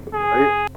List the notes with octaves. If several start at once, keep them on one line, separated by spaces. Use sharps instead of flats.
G#4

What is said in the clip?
Are you,